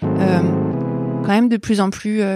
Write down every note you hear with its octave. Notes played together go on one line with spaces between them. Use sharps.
G#2 D#3 F#3 A3 C4
C3 E3 G#3 B3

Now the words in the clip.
quand même de plus en plus